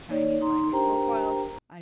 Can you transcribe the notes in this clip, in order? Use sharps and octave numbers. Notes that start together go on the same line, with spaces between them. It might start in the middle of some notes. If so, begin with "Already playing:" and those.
A#3 D#4 C#5 D5
D#4 A#5 C6
D4 G4 A#4 C5 G5 A#5